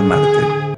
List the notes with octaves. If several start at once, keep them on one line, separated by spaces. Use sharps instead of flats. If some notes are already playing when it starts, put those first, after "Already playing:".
Already playing: G#4
D3
D3